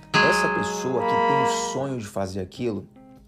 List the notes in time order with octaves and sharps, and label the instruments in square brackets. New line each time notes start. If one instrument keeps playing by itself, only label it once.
[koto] F#3 G#3 G#4
[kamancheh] A#3 B5